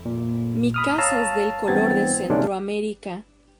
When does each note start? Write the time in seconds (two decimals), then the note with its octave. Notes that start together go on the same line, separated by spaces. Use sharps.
0.05 A#2
0.74 B5 D#6 F6
0.98 C#5 F5 A5 A#5 E6
1.68 G2 E3 B3 C4 G#6 A6
2.30 C3 D#3 G#3 A#3 C#4 D4